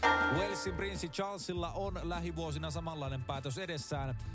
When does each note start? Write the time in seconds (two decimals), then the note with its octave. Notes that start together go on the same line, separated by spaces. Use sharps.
0.03 C4 D4 G4 A#4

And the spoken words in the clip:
Walesin prinssi Charlesilla on lähivuosina samanlainen päätös edessään.